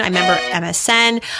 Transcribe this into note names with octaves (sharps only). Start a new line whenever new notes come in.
B3 F#4 D#5 F#5